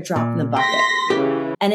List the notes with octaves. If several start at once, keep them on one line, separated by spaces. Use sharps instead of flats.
A#2
G5 C6 A#6 B6
C#3 E3 G4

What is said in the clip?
drop in the bucket. And